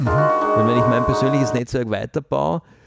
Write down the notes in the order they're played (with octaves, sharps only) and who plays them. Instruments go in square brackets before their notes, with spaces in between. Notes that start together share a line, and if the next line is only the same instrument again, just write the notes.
[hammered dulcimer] D#3 G#3 D4 F4
F#4
F#4
D#3 G#3 D4 F#4
D3 G#3 D#4 F#4
D3 G#3 D#4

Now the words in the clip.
Mhm. Weil wenn ich mein persönliches Netzwerk weiterbaue,